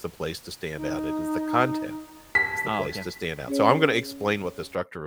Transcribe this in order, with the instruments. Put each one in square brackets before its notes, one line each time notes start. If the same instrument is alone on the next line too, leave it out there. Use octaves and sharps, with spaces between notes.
[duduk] D#4
[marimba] A5 G#6 [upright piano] B6
[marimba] C#4 G#4 C#5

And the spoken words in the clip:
the place to stand out. It is the content is the Ah, place okay. to stand out. So I'm going to explain what the structure